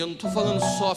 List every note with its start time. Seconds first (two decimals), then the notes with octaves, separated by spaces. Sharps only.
0.25 F#3 E5
0.37 D5
0.44 B2
0.49 E5
0.62 F#3 G#5